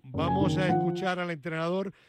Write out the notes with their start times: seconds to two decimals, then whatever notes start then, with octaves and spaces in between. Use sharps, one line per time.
0.14 F#1
0.28 G#5
0.41 D#3
0.69 F3 F#5